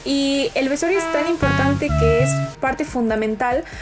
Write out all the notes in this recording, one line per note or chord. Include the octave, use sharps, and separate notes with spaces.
E4
G1 F#3 C4 C#4
D2 E5
C#3